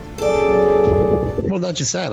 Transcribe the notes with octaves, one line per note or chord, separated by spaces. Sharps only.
B1 F#2 C#3 F#3 B3 G#4 A4 D5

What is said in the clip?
Well, not just that.